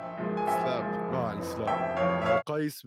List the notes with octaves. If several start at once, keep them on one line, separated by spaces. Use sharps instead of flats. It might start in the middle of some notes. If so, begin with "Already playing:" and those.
Already playing: A#1 E5 G5
A#2 F3 G#3
G#5
A#1 E5 G5
A#2 F3 G#3
F1
F2 E3
F1 E5 G5
F2 E3 C#5 F5
E5
C#5 F5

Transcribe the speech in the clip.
السلاب. آه السلاب. آه قيس